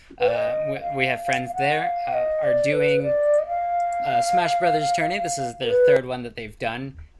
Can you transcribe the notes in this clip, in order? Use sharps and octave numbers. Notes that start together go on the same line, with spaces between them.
B4
D5
D#5
F#5
F5
F5
F5
F#5
F5
D#5
D5
B4
D5
D#5
F5
A#4
B4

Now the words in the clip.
uh, we, we, have friends there uh, are doing Smash Brothers tourney. This is their third one that they've done.